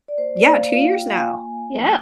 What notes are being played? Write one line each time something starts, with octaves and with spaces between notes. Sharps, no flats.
D5
A#3 C5
D5
A#3
F5
F4 F5
G5
A#3
G#5
A#3
A#3